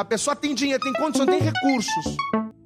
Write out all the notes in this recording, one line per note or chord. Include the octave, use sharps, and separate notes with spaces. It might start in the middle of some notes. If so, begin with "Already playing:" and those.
D#6
E5
C4
F#4
A2
F#5
C7
A5
D2
C#6
A3